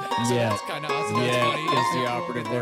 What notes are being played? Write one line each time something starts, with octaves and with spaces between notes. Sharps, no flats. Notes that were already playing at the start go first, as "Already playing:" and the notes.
Already playing: G4
C#5 A#5
C#5 C6
G#4 C#6
C6
F4
C#6
F4 C6
A#5
C6
C#5
E4